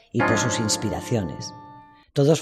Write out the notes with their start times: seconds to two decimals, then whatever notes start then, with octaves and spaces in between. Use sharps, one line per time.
0.20 G#2 F3 G#3 C#4 D4 F4